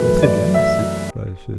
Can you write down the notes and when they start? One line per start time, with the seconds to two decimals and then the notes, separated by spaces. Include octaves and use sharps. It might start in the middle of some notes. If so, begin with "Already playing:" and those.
Already playing: F#2 E3 A3 B4
0.23 D5
0.54 E5